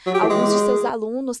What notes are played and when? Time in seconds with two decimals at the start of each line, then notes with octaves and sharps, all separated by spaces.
0.06 F#3
0.14 G4
0.22 E3
0.30 G#3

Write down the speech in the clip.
alguns de seus alunos